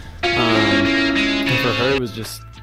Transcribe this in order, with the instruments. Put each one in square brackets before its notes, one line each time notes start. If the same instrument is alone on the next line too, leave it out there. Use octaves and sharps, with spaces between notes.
[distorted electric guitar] C#4 [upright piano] F4
[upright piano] E4
[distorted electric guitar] G#3
[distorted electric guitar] A#3 [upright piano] C#4
[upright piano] C#4
[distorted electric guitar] A#3
G#3
[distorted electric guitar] C#3 [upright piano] C4
[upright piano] C#4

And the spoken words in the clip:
Um, and for her, it was just,